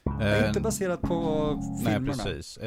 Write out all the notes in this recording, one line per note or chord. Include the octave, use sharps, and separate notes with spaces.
C#2 G#2
F1 G#3 C#4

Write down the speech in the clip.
Det är inte baserat på filmerna. Nej, precis.